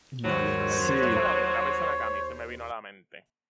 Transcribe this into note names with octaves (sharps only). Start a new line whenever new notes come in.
D#2 F#3 C5 C#5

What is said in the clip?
No, yo no la vi. Sí. Esa fue la primera persona que a mí se me vino a la mente.